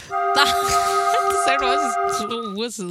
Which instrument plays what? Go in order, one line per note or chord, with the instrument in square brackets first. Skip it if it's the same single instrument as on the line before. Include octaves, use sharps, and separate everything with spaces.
[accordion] G4 F5 [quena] D#6